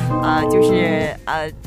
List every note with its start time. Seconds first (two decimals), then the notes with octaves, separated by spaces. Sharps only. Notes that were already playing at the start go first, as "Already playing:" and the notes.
Already playing: B2 G5
0.10 D#4 C5
0.39 B3 A4
0.68 G3 E5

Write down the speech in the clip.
呃，就是呃，